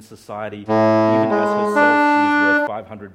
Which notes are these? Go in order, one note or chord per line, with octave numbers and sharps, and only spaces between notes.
A2
G#3
D4